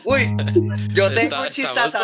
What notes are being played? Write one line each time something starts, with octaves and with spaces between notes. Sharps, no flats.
G#2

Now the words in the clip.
Uy, yo Está- tengo un estamos chistazazazo.